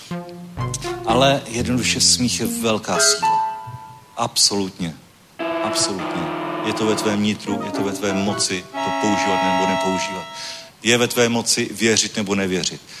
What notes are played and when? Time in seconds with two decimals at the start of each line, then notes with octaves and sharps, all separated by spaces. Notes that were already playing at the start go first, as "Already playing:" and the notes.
0.11 F3
0.57 G1 B2 C6
0.84 F4 F#4
1.08 B1 E3 E4 B5 E7
1.60 F2
2.45 A#3
2.95 G#4 E5 F6 G6
3.23 A5 B5
5.40 F3 E4
6.00 D#3 F3
7.47 A#3 C#4 A#4
7.60 D#5 A#5
7.73 C#4 D4 E4 G4 F5
8.08 D#4 G4 B4 E5 F5
8.26 A#2 E4 G4 E5 C#6 F#6
8.74 C#4 E5 A#5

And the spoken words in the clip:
ale jednoduše smích je velká síla. Absolutně. Absolutně. Je to ve tvém nitru, je to ve tvé moci to používat nebo nepoužívat. Je ve tvé moci věřit nebo nevěřit.